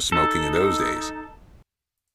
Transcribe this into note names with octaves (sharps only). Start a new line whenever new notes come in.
D#4 A4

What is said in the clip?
smoking in those days.